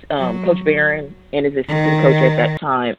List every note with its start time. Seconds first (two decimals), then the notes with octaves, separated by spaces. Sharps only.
0.18 F#3
1.68 D#3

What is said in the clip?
um, coach Barron and his assistant coach at that time,